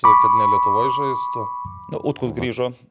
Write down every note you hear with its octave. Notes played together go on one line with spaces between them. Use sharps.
B5 C#6 D6